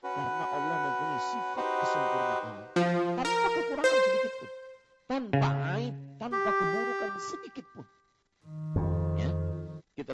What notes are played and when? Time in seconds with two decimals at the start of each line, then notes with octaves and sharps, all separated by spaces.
0.03 C#4 F#4 B4
1.57 D#4 F#4 G4 B4 C5
2.76 F3
3.25 A#4
3.84 C5
5.33 C#3
6.32 G4
8.46 D#3
8.76 F2